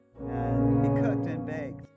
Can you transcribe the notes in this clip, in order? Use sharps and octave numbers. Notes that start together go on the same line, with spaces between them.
A#1 F2 C#3 A#3 B3 C#4